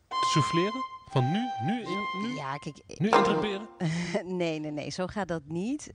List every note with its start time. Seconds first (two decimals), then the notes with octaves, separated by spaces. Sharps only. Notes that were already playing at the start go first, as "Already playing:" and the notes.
0.13 C6
1.13 G5
1.88 C6
3.13 A#3 C4 F4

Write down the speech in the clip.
te souffleren? Van nu, nu, in, nu, ja, kijk. nu intraperen? nee, nee, nee. Zo gaat dat niet.